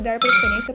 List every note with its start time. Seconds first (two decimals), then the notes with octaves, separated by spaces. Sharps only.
0.22 E6
0.25 C#7
0.29 F6
0.33 D7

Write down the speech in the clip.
dar preferência